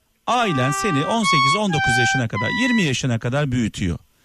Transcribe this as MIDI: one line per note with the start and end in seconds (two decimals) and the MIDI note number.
0.41 1.15 67
1.23 1.54 85
1.72 2.19 79
2.36 2.83 83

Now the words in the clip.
Ailen seni 18-19 yaşına kadar, 20 yaşına kadar büyütüyor.